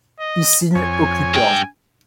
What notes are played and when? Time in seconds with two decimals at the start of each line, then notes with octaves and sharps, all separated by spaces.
0.20 D#5
0.75 F2 C#5 G#5
1.34 G2 G5